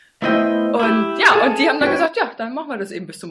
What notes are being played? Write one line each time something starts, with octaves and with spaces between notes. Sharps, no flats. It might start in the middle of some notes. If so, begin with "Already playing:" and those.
A3 B3 E4 C5 D#5 G5
E4 G4
G#4 A4 C#5 F5 G#5 A5
C#4 F#4 B4 C#5 G5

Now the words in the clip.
Und ja, und die haben dann gesagt, ja, dann machen wir das eben bis zum